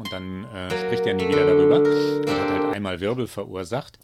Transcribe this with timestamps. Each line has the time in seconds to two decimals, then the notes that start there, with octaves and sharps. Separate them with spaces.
0.05 C6
0.70 F#3 A#3
1.19 A3
1.32 D3
1.85 A#4
2.27 A#3 C4 D4 G4 A4 C5